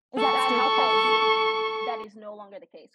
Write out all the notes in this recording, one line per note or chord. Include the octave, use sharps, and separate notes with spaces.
A4 C#6